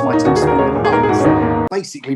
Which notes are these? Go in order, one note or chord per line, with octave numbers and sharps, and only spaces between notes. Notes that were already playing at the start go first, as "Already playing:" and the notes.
Already playing: A#2 C#5
A#3 D#4
D#2 F#4
G#4
D#2 A#4
G#3 C#5
A#2
G#4
G#2 A#4
G#4
G#2 F#4
C#4
D#2 D#4
A#3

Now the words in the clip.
of my team spend a month basically